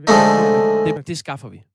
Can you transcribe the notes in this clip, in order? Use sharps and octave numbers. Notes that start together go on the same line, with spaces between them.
D3 F3 G#3 A3 D#4